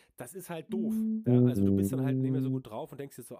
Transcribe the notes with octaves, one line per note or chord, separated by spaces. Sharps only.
A3
B2
G2
C3